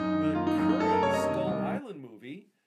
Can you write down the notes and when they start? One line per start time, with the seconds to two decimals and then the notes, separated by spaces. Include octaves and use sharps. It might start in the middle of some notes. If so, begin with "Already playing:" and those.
Already playing: F#2 D#4
0.13 D#3
0.35 A#3 F4
0.47 D#4
0.58 F#2 D#4
0.69 D#4
0.80 A3 A4
0.91 A#4
1.02 C3 C#5
1.14 D#5
1.25 D#3
1.47 C2